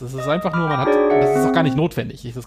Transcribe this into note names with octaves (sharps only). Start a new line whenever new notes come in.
D#5 D#6
B5 D6 F6
G5 B5 D6 A#6
D4 D#4 F#4 G#4 C#5 D5
G#4 E5 F#5 C#7
C4